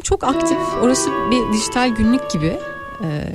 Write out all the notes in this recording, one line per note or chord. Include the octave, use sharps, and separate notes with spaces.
F#4
E4
F#4
G4
B4
C#5
B4
A4
C#5
D5
C#5
D5
C#5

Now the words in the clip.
çok aktif. Orası bir dijital günlük gibi. Ee,